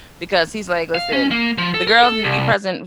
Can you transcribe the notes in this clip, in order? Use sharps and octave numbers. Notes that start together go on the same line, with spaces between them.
F5
C#4
A#3
F3
A4
A#4
A4
C2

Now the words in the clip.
because he's like listen the girls need to be present.